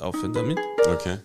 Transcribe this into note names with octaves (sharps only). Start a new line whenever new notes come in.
D#4
B4
G#4
A#4 D5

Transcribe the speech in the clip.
aufhören damit. Okay.